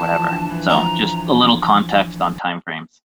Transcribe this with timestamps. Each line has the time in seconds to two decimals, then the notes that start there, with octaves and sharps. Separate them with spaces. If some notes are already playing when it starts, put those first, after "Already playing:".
Already playing: E3 A5
0.12 F3
0.32 D3
0.50 E3
0.70 F3 A#5